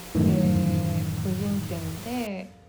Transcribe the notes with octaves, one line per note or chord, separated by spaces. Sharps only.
F#2 A2 D#3 E3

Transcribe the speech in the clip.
で個人店で、